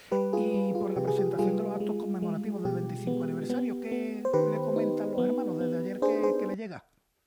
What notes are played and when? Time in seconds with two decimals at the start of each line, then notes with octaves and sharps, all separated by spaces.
0.12 G3 G4 B4
0.33 F4 G#4
0.54 G3
0.75 F4
0.96 C3 G4
1.07 G#4
1.19 G4
1.39 G3 F4 G#4
1.80 G#3
2.22 G#3
2.65 B2 G4
3.07 B3
3.50 B3
3.92 B3
4.25 C5
4.33 D#3 G4 B4
4.76 D#4
5.18 B3
5.61 B3
6.02 D4 G#4 C5
6.23 G#4 C5